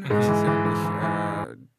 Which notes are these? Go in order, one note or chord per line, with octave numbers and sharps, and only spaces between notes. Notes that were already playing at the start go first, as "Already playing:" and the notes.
G#2 G#3
E3
E3
E3
E3
E3